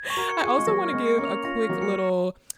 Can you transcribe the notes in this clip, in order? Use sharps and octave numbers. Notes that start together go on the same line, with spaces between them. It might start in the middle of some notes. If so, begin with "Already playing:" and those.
Already playing: G#6
C#6
F#4 A#4
C#7
F4 G#4
C#6
G#3
F#3 A#3 A#6
F6
G#3 B3
C#7
A#3 C#4
F7
C#4 F4 A#6
F6
F#3 A#3
C#7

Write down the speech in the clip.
I also want to give a quick little